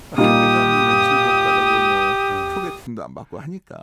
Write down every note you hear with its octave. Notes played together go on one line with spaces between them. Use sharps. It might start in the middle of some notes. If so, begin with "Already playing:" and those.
A#2 G3 D#4 G4 D#6